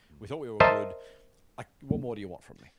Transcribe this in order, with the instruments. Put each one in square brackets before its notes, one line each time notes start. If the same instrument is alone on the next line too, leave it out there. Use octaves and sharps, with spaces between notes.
[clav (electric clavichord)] A#4 C5 D#5 E5 A5